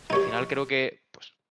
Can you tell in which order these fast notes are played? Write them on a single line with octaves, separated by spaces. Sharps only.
D#4 C#5 G4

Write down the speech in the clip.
O sea, al final creo que, pues,